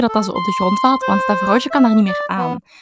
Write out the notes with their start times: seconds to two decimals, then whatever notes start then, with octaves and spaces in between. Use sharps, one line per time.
0.08 A4
0.35 C6
1.02 C5
1.71 E5
2.07 D5
2.37 B3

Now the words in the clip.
dat dat zo op de grond valt, want dat vrouwtje kan daar niet meer aan.